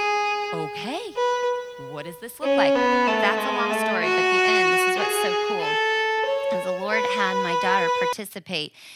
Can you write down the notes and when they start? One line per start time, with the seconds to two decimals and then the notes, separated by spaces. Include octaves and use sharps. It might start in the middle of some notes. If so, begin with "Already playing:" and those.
Already playing: G#4
1.16 B4
2.43 C#4
2.75 B3
3.07 A3
3.39 G#3
3.71 A3
4.03 F#4
4.98 G#4
5.61 A4
6.26 C#5
6.89 B4